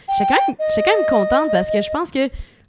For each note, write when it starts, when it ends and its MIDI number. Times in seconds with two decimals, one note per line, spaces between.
0.08 0.48 79
0.59 1.93 75